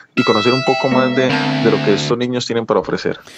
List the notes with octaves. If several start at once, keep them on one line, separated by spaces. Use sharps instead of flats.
E5 F6
G5
G#3 B3 B4
D2 C4 A5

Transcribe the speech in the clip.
y conocer un poco más de, lo que estos niños tienen para ofrecer.